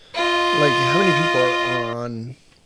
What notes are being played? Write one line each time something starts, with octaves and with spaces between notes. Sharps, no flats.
F4 D#5